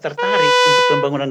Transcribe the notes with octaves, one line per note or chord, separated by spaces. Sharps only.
B4